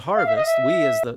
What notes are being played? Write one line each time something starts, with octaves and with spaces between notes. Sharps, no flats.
F5
E5
D#5
E5